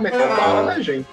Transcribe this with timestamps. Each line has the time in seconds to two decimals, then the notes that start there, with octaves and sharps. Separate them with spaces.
0.11 B3
0.19 C3
0.26 A3
0.34 G#3
0.42 G2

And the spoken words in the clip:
meteu bala na gente,